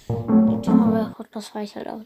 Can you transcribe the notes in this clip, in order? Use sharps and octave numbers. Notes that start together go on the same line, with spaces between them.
A#2
F#3 A3 C4
A#2
F#3 A3 C4
A#2